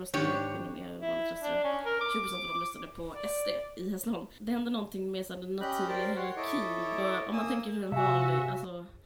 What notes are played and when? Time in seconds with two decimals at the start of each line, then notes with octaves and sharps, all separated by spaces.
0.14 G#2 D#3 D4 G4 C#5
1.01 E4
1.43 D4
1.64 C#4
1.84 A#4
2.00 D6
3.12 D5
5.61 C#4 G4 D#5 B5 F#6 G6
5.88 G4 A#4 C5 D5
6.16 C#5 F#5 C6
6.37 E4 A4 C#5 D#5 D6
7.33 A#3 G#5 D#6 E6
7.92 C3 F#4 E5 F5 G#5